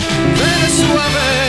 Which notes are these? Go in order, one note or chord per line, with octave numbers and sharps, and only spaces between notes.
E4
E2 C#3 E3 C#4 F4
E4
C#4
C4 E4
E4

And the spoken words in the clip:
verso a